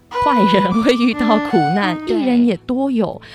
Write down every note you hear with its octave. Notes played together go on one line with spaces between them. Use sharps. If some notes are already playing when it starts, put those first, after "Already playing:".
B4
D6
D4
F#5
D#4